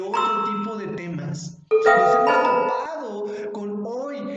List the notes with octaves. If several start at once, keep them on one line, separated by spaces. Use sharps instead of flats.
A#5 C6 E6
A4
B4 E5 F5 G5 D#6
B4 C5 D#5 G#5 A5 B5
A#5